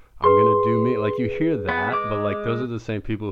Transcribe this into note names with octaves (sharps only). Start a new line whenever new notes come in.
G#4 B4 C6
B3
G#3 D6